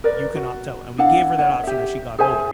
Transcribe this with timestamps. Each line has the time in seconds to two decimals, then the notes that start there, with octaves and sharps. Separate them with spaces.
0.04 A#4 B4 D5
0.35 F#4
0.98 D4 E4 F5 F#5
1.39 C#5 F#5
1.64 G4 E5
2.19 G#4 C5 E5 G#5